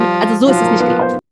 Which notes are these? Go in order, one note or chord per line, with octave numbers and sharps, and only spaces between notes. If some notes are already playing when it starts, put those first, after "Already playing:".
Already playing: F3 G3 G4
F3 F#3 F#4
A#3 A#4
B3 B4
C5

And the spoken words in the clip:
mit, also so ist es nicht gelaufen.